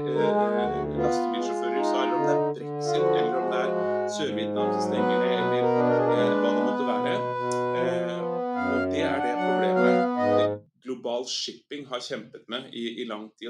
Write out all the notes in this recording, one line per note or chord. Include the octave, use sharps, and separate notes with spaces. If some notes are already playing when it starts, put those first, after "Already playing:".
Already playing: D3
G#3 A#4
G#4
D2 F#4
B3 F4
G#3
D#4
D3
D3
F4
F3 F#4
G#3
G#2
G#2
F#3 G#4
B3 B4
B2 B4
A#4
D4
A#4
G#4
A#4
G#3 B4
B3
B2
B2
F3
B3
F#2 F5
D4
F#5
F5
F#5
F#3 F#5
B3 F5
G#2 D#5